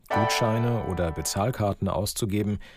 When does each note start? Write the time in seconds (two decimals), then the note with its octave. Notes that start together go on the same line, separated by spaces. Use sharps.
0.10 A4 D5 E5 F#5 G5 B5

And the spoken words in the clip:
Gutscheine oder Bezahlkarten auszugeben